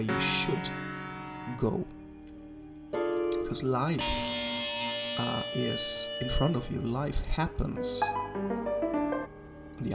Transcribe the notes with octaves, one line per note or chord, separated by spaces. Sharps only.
C#3 F#3
F4 G#4 A4 D5
D5 A#5
B3
G#5
B5
G3
A#3
D5
E4
D4
C5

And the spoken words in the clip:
you should go. Because life uh, is in front of you. Life happens the